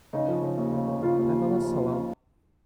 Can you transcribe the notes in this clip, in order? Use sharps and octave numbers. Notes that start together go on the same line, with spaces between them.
C#3 D#4
F3
C#3
D#2
C#3
C#3
C#3 F4
D#2
D#2
F3
D#2
F3